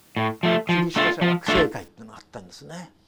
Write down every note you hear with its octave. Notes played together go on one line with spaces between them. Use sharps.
A2
F3 A3
F3
A3 D4 F4
F3
A3 D4 F4